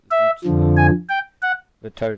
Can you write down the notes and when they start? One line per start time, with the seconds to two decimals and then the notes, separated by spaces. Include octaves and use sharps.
0.11 E5
0.44 F2 D3 F3
0.77 G#5
1.09 G5
1.42 F#5